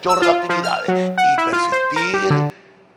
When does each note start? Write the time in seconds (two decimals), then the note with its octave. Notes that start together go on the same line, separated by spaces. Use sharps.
0.09 E6
0.22 F4
0.49 F3
0.64 F6
0.88 F#3
1.18 F#5
1.38 E4
1.53 F4
1.72 C5
1.96 A#4
2.14 G4
2.30 D3